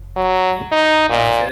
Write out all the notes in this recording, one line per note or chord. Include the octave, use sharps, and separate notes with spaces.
F#3
D#4
A#2